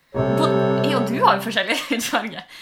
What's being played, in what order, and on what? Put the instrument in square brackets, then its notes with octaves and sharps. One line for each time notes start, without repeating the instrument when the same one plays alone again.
[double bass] C3 G3 [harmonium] A4 C#5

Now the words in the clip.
Bo jeg og du har jo forskjellig hudfarge.